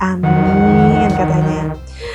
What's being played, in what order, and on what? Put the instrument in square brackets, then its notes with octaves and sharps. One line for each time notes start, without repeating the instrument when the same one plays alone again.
[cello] F2 F#5 [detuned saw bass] D#3